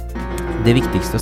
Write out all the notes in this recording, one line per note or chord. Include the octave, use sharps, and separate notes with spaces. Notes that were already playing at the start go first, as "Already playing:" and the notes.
C3 F#3
E1 F3
E1 E3
D#3 F3
C3 F#3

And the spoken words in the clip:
Det viktigste å